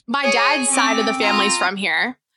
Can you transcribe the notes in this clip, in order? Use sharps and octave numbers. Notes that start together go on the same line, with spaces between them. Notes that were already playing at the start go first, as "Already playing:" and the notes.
G#4 C#5
C4 C#4 D6
F4 A#5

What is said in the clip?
My dad's side of the family's from here.